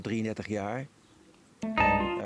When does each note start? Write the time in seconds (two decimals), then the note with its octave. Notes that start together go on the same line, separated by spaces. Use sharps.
1.63 A3
1.78 C2 G2 G3 D#4 A5
2.00 F4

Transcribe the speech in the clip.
33 jaar. En